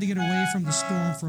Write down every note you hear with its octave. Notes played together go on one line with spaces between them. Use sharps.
F#5 G#5
C#4 E5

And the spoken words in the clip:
to get away from the storm for